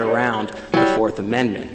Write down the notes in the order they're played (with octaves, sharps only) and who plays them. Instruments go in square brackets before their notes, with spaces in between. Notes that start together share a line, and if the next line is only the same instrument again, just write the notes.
[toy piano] G4 C#5 D5
[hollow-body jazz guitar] F#3 G3 [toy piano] E4 C#5